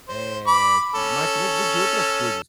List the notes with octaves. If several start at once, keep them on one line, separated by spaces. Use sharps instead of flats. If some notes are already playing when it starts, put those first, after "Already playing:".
C5
B5 D6
C#4 A4